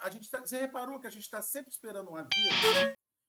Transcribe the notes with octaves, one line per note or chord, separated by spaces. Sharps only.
G5
F#2 A#2
A4
C#5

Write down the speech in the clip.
A gente tá, você reparou que a gente está sempre esperando um aviso?